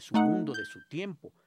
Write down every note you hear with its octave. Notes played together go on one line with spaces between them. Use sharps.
A3 D#4 F#5
G6